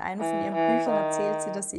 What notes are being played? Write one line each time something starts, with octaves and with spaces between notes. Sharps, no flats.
E3
E3
D#3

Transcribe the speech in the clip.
einem von ihren Büchern erzählt sie, dass sie